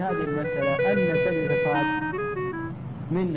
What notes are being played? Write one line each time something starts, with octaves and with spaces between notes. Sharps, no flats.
G#4
A4
B4
C#5
B4
B4
B4
B4
B4
D#4
D#4
F#4
G#4
F#4
E4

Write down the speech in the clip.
هذه المسألة أن سجد صاد من